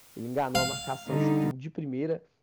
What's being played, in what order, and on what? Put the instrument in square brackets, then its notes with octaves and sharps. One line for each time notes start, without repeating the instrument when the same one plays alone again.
[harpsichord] F5
[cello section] D3 G3 D#4